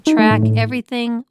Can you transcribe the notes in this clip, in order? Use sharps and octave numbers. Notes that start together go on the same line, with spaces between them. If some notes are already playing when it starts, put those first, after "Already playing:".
D#4
A3
A2
A2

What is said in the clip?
track everything